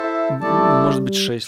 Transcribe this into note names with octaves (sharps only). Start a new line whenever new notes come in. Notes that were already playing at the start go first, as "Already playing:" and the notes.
Already playing: E4 A4 C5 E5 A5
G3 A3 E4 A4 D5 A5